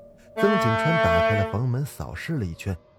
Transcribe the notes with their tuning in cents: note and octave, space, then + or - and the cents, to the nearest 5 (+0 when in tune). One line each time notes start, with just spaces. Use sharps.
A3 +25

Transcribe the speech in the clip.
曾景川打开了房门，扫视了一圈，